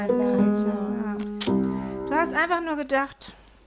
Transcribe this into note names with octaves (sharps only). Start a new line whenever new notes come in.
B3
G#3
C2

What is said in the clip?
einen leid, kleinen, ja. ja. Du hast einfach nur gedacht,